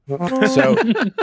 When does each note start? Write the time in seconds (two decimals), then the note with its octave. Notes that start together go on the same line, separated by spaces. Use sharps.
0.07 C#3
0.18 F3
0.29 C4